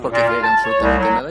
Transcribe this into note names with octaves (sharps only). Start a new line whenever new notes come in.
A#2
F4
A5
C#5
C2
F#3